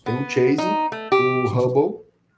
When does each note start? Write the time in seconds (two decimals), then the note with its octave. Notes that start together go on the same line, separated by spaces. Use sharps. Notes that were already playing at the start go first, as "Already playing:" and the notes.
0.06 B3
0.58 D#4
0.92 A3
1.12 G4